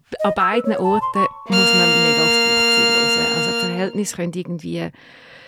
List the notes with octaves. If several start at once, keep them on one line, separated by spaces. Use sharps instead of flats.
D#5
E6
B4
C#5
A5
C6
C#6
A#3 F6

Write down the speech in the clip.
an beiden Orten muss man mega aufs Bauchgefühl hören. Also die Verhältnisse können irgendwie